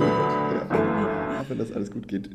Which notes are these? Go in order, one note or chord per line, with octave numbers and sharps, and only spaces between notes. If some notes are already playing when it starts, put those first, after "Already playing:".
Already playing: D2 D3 F#3 B3 B5
G1 F#2 E3 A3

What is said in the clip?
ja. Genau. Hoffe, dass alles gut geht.